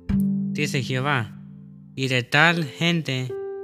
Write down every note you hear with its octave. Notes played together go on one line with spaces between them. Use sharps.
D3 G3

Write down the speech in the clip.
Dice Jehová y de tal gente